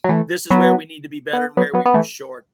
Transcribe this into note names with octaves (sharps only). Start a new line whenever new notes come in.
F#3
E3 A3
F#3 B3
B3
F#3 B3
F#3 B3
B3
E3 A3